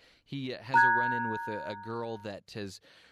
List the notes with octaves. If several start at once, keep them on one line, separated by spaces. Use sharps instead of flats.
A#5 F#6 G#6